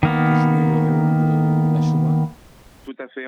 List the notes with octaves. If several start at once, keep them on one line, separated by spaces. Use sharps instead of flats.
D#3 A#3 B3